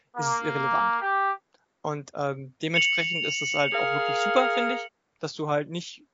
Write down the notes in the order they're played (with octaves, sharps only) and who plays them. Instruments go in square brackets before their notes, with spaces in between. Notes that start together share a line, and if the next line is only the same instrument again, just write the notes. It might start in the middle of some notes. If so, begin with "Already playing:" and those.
[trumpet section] A#3
G4
[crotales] C#7 F7 F#7
[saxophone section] G#4 A#4 F5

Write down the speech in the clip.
ist es irrelevant. Und ähm, dementsprechend ist es halt auch wirklich super, finde ich, dass du halt nicht